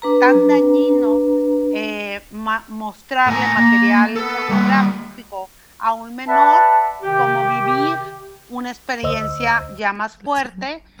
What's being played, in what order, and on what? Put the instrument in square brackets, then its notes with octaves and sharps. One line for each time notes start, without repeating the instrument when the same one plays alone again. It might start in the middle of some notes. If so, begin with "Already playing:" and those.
[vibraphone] D4 B4 A#5
[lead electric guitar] A2 G#5 [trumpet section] A#5
[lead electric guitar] A#3
[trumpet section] B3 [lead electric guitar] A4
[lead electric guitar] G3 A#3
[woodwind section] B4 D5 E5 F#5 A5
C3 D#3 G4
[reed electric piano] D2 C5 D#5 E6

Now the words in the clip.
tan dañino eh, mostrarle material pornográfico a un menor como vivir una experiencia ya más fuerte